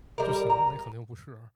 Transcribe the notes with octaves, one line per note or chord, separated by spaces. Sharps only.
G3 A#4
A#5